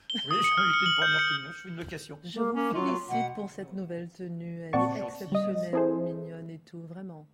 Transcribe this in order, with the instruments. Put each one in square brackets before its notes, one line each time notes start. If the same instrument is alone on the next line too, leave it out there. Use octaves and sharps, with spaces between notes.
[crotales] G7
D#6
C#7
F6
C#7
F#7
G6
C#7
[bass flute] A#3
[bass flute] A#3 [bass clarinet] C#4
[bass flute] F#3 [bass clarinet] F4
[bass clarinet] B2 [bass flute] F#5
[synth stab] A#2 C4 D5 F#5 A5 C#6
G3 D#5
C4 E4 G#4 A4 C5